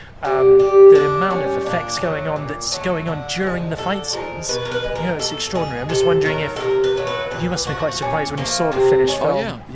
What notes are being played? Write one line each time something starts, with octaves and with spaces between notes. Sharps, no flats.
D3 G4
G3 G4
D3 D4
G3 C#4
A#2 D4
F#3 A3
A#2
F#3 A3
D3
F3 G#3
D3 A4
F3 G#3 A#4
B2 B4
A#4
B4
G#3
A#4
B2 A4
G#3 G#4
C3 A4
D#3 F#3 A3 A#4
A4
C3 A#4
B4
D#3 F#3 A3
B4
A#2 B4
F3 A3 F#4
A#2 C#4
F3 A3 A#3
C3 C4
D#3 G#3 C#4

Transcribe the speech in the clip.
um, the amount of effects going on that's going on during the fight scenes, you know, it's extraordinary. I'm just wondering if you must have been quite surprised when you saw the finished film. Oh, film.